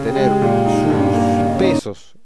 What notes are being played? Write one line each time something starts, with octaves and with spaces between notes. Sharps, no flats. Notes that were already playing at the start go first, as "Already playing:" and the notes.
Already playing: C#3
G4 G5
G#3
G4 G5
A#2
D#4
G2
A#3
C#3
D#5
C#4 C#5
D#4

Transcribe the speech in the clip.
tener sus pesos